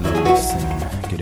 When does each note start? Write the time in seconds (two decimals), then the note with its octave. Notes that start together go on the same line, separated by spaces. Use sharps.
0.04 F#3 E4
0.15 G#4
0.25 F#4 B4